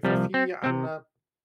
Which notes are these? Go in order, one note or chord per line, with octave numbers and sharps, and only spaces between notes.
C2 C3 F3 G3
C4
C3 C4